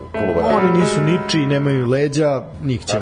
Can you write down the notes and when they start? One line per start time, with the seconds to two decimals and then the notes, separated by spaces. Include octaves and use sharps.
0.14 A3
0.50 F#3
0.58 G3
0.80 G#3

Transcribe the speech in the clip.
kolubara. Oni nisu niči, nemaju leđa, njih ćemo.